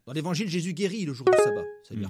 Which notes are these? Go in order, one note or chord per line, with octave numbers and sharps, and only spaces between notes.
F#4
D#5
G#4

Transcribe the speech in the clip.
Dans l'évangile, Jésus guérit le jour du sabbat. Ça lui est Mm.